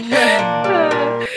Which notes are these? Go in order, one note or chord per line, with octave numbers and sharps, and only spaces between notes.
A#3 D4
A#2
G3
A#2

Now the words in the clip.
Ah.